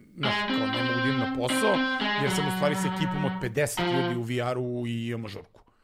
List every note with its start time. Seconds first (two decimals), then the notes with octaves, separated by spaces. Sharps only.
0.24 G#3
0.49 C4
0.74 C4
1.50 C4
1.75 C4
2.01 G#3
2.27 F#3
3.79 F3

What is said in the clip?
znaš, kao ne mogu da idem na posao, jer sam u stvari sa ekipom od 50 ljudi u VR-u i imamo žurku.